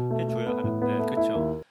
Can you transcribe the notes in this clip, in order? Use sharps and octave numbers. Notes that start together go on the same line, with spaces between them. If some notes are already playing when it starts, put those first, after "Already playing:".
Already playing: B2
A3
A3
B3
A2
B3
A3
E4
D#2